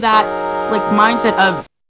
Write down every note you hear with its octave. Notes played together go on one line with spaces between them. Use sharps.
F#3 D#4 G#4 A#4